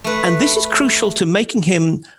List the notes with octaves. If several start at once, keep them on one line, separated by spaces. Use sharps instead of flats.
A3 B4